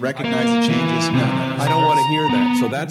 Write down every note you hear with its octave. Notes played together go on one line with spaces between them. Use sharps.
A#3
E3
C3
A#5
B3